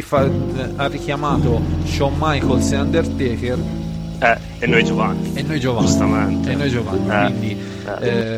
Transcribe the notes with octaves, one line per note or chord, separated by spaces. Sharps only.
G1 G2 F3
F1 E2 D3
F2 C#3 F3 A3
A1 A2 E3
E2 E3 G3 A#3
F2 C#3 E3 A3
A2 G3 D4 G4
G3 A#3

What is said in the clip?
fa- eh, ha richiamato Shawn Michaels e Undertaker eh, e noi Giovanni. e noi Giovanni. Giustamente. E noi Giovanni, Eh, quindi